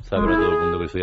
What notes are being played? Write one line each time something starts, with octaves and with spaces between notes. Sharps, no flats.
G#3
E4
G#4
G#4